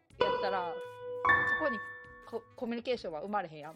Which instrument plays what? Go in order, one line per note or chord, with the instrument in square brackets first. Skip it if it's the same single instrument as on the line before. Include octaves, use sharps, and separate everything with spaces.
[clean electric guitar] B4
[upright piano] C#6 A6